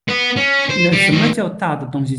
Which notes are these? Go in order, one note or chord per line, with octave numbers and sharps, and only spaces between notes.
B3 B4
C#4
C5
G3
D#3 A3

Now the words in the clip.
那什么叫大的东西？